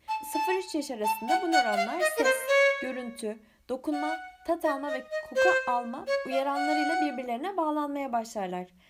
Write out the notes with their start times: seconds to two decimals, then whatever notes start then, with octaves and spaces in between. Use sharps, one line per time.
0.08 A5
0.33 A5
1.04 A5
1.28 F#5
1.52 F#5
1.72 F#5
1.76 F5
2.00 D#5
2.17 A#4
2.24 C5
2.48 C#5
3.92 F#5
4.63 D#5
4.87 D#5
5.11 D#5
5.36 C5
6.07 C#5
6.31 F5
6.55 F#5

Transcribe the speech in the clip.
0-3 yaş arasında bu nöronlar ses, görüntü, dokunma, tat alma ve koku alma uyaranlarıyla birbirlerine bağlanmaya başlarlar.